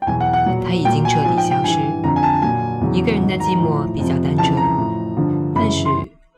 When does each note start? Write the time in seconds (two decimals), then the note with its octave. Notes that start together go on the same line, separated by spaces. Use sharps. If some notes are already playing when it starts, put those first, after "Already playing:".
0.02 G5
0.07 E2 B2 F#3 G#5
0.21 F#5
0.33 F#5
0.46 A#2 F#3
0.85 A#2 F#3 G5
1.05 G#5
1.24 G#2 F3 G#5
1.38 G5
1.51 G5
1.64 G2 E3 G#5
2.03 F2 D3 F3 A#5
2.16 G#5
2.23 A5
2.42 A#2 F#3 G#5
2.81 E2 C#3 F#3
3.21 G#2 D#3 F#3
3.40 A#5
3.60 A2 F3
3.99 F2 C3 F3
4.38 F2 C#3 E3 A5
4.57 A#5
4.77 A2 F3
5.17 G2 D3 F3
5.55 F#2 C#3 E3 B5
5.85 C6